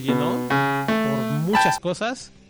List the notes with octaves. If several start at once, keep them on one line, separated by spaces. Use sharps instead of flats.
B2
C#3
A3
G5 A5 B5